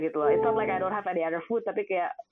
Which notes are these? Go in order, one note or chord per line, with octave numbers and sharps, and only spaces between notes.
D2 C3 A3 A4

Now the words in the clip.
Gitu loh. It's not like I don't have any other food tapi kayak